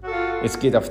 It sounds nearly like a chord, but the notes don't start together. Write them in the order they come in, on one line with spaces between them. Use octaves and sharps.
F#4 A4 F4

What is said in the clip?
es geht auf